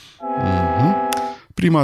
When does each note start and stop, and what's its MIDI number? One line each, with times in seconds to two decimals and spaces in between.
0.22 1.32 59
0.22 1.32 60
0.22 1.32 67
0.22 1.32 76
0.22 1.32 80